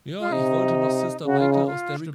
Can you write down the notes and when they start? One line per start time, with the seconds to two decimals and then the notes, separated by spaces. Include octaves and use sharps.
0.19 F4
0.32 C3 D#4
1.26 C#3 F#4
1.39 F4
1.53 D#4
1.66 F4